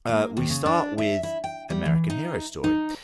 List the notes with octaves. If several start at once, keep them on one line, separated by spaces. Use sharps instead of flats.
A#3
D#2
C#3
D4
E5
E4
G5
G3
E3
D#4
D#4